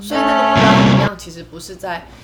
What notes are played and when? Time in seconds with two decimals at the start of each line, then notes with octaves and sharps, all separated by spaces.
0.12 A3 C#4
0.57 C2 A#2